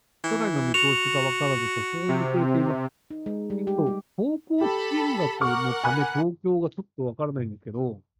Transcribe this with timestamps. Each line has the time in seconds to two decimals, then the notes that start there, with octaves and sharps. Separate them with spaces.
0.24 E3
0.74 F#4 F7
2.08 C3
3.10 D#4
3.26 G#3
3.50 G3
3.67 G4
3.86 G3
4.61 G4 A4 B5
5.41 A#4 F#5 C#6 D6 F6
5.84 G#5 B5 F#6